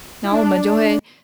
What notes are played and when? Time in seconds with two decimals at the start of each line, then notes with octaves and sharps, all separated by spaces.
0.24 E4
0.32 D4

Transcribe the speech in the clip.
然后我们就会